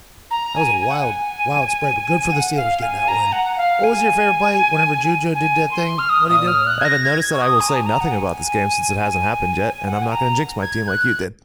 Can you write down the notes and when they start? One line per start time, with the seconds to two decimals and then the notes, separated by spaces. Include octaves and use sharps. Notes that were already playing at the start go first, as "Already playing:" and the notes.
0.31 A#5
0.55 G#5
0.80 G#5
0.91 F#5
1.00 G#5
2.32 F#5
2.57 F5
2.82 G#5
3.08 A#5
3.32 F#5
3.58 F5
3.83 G#5
5.35 G#5
5.71 C6
5.98 F6
6.09 D#6
6.28 D#6
6.47 F6
6.67 F#6
6.80 G#6
6.84 A#6
7.04 G#6
7.22 G#6
7.33 C#6
7.41 D#6
7.60 G#5
7.69 A#5
7.76 G#5
7.86 A#5
8.00 F#5
8.11 G#5
9.87 F#5
10.02 G#5
10.12 A#5
10.62 G#6
10.88 F#6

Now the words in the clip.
That was a wild, wild spread, but good for the Steelers getting that win. What was your favorite play whenever Juju did that thing? What did he oh, do? Evan, notice that I will say nothing about this game since it hasn't happened yet, and I'm not going to jinx my team like you did.